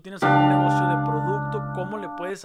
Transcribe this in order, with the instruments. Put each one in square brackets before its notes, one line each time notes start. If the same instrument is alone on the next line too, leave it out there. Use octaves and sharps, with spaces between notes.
[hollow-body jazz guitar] C#2 G4 [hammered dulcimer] D4 F5 A5